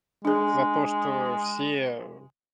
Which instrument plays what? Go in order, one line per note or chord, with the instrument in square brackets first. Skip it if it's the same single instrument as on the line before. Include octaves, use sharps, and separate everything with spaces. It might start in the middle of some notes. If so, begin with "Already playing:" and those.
[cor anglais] G#3 [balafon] D4 G#4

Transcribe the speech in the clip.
за то, что все